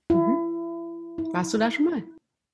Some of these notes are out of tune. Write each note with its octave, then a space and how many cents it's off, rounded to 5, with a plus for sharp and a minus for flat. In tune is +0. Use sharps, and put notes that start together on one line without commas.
E4 +30
E4 -25